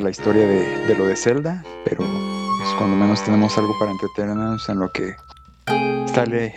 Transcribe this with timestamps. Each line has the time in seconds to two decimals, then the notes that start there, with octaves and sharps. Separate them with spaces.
0.19 C#2 D#3 G3 D#4 F4 G#4 A#4
1.64 F2
2.01 F2 G3 C#6
2.60 G2
3.47 C6
4.36 C#2 E6
5.67 C3 A3 C4 G#4 G5